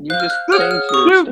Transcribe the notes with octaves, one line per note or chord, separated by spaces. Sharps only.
C5 F5 F#6
F6
F#6
G#4 C#5 F#5 F6
F#6
F6
D#6
G#4 C#6